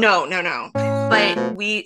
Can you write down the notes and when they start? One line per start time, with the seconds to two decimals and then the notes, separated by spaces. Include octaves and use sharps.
0.75 A2 C#4
1.12 F3 A#3 G4 A#4
1.36 B2 F3 A3